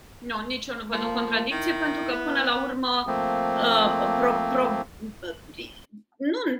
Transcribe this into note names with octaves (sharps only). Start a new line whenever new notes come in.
F3 A#3
D#3 E4
B3
F3 A3 A#3 C4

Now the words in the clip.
Nu, nici eu nu văd o contradicție pentru că până la urmă Uh, pro, pro, nu,